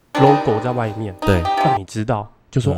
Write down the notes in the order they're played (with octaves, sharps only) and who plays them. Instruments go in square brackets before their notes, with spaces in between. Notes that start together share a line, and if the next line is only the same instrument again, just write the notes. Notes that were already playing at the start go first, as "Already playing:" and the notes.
[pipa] D#3 G3 C4 D4
D#4
D#4
G4
C3 F3 G#3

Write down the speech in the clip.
logo 在外面，对。让你知道，就说、嗯。